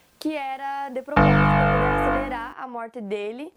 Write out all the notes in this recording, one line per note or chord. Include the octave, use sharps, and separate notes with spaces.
G1